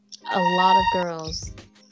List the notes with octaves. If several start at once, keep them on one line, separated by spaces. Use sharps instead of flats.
A#5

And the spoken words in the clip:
a lot of girls,